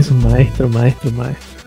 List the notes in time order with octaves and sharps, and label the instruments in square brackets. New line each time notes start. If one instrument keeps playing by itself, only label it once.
[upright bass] A1